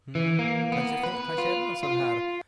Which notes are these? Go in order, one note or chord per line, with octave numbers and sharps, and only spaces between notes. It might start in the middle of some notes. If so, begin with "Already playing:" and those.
E3
A#3
B3
B4
F4
F4